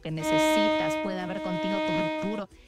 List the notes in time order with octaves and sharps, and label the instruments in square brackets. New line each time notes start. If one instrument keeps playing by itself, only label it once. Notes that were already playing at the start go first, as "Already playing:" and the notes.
[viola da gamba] D#4
D#4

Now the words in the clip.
que necesitas, pueda ver contigo tu futuro